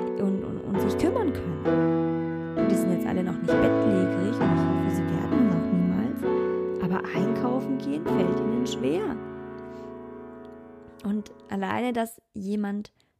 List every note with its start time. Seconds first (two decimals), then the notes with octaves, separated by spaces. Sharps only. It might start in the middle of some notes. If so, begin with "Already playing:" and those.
Already playing: F#3 B3 A4
0.74 F#2 F#3 B3 A4
1.65 E3 B3 E4 B4
2.57 B2 A3 E4
3.48 A2 A3 C#4 E4 B4
4.40 F#2 E3 B3
5.31 B2 A3 C#4
6.22 F#3 B3 F#4 A4
7.14 C#3 F#3 A3 F#4
8.06 E2 C#3 A3 F#4 A4